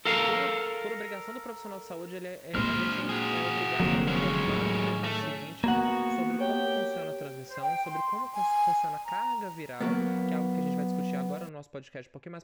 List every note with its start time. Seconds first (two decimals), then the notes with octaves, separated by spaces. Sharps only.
0.05 A4 A#4 F5
2.55 A#2 G#3 C4 D4 C5 F6
3.09 F#4 G#4
3.80 F1 F2 D3 F#3 A#3 C4
4.08 F#3 G#3 C#4 C#5
4.48 A2 D#3
5.04 A3
5.64 A#3 B3 F#4 F#5
6.40 G4 C#5 G5
7.48 C5
7.60 G5
7.86 C6
8.33 G#5
9.05 A#5
9.81 F#3 A#3 B3